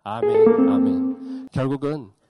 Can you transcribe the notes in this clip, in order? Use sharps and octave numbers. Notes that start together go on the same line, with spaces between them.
G#4
A4
A#3
C4